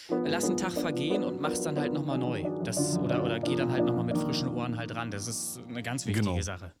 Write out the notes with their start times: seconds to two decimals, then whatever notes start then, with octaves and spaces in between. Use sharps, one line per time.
0.09 F3 B3
0.26 G#2
0.43 F3 B3
0.59 F3
0.76 B3 D4
0.93 F3
1.10 B3 D4
1.27 F#3
1.44 B3 D4 F4 A#4
1.59 F#3
1.76 B3 D4 F4 A#4
1.92 D#3
2.09 F#3 D4 G#4
2.26 D#3
2.43 F#3 D4 G#4
2.60 F#2
2.76 D3 F#3 D4 F4
2.93 F#2
3.09 D3 F#3 D4 F4
3.27 A#2
3.43 F3 A#3 D4
3.60 A#2
3.77 F3 A#3 D4
3.94 F2
4.11 D#3 A#3 D4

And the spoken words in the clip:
lass einen Tag vergehen und machst dann halt nochmal neu. Das, oder, oder geh dann halt nochmal mit frischen Ohren halt ran. Das ist eine ganz wichtige genau. Sache.